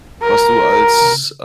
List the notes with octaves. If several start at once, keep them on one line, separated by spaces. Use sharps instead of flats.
A#4